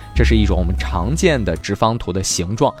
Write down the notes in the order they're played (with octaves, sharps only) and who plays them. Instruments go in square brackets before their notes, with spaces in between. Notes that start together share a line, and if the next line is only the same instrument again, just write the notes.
[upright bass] C2 E3